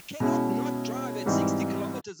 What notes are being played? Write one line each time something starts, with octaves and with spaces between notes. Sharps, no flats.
B2 G#3 C#4 E4
G#2 E3 G3 C4 D#4